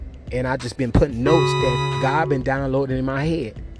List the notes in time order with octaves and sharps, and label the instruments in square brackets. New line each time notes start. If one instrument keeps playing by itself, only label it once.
[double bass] C#3 [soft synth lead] F#4 [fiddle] B5 D#6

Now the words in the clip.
And I just been putting notes that God been downloading in my head.